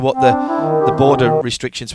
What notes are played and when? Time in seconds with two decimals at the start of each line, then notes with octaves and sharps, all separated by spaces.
0.14 C4
0.30 D4
0.48 E4
0.61 D#3
0.81 G4
0.94 C4
1.06 B2
1.21 D#3